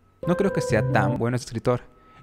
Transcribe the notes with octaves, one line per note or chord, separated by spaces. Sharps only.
C5
B4
C3
D4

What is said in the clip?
no creo que sea tan bueno este escritor.